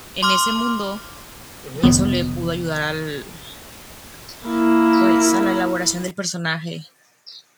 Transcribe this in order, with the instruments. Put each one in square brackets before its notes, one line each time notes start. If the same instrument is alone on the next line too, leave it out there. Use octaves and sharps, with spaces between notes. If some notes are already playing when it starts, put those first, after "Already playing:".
[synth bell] C6 D6 F6
[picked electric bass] F1 D#2 D#3 B3
[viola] A#3 E4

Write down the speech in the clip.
en ese mundo y eso le pudo ayudar al pues a la elaboración del personaje.